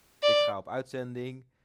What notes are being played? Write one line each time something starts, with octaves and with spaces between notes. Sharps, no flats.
D5